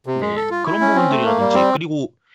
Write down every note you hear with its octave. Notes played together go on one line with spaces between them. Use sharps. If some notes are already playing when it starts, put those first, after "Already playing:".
C3
G#3
A4
F4
E4
C#4
C4
A3
A#3
G3
C4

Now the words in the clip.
네. 그런 부분들이라든지 그리고